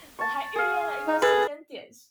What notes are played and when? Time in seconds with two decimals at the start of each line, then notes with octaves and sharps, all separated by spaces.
0.19 A5 C#6
0.56 G#4 F5
1.07 D#4
1.22 G#4 A4 B4